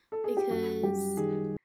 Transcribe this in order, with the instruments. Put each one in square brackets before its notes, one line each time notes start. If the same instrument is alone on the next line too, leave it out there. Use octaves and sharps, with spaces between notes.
[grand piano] A4
G#4
G4
[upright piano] F#2 [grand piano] F#4
[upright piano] G3 [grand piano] G4
[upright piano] D#3 [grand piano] G#4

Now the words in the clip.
because,